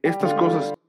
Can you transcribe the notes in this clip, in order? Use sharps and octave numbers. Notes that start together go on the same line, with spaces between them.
G3 G4
D3 F4
G3
F4
G3